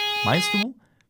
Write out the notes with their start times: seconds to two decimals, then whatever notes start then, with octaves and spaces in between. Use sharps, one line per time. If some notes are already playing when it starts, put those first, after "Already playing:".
Already playing: G#4
0.34 G#4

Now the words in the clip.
Meinst du,